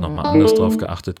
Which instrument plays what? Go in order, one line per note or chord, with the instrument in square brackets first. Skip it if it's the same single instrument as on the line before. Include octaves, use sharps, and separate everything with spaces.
[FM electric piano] D4
D#3
A3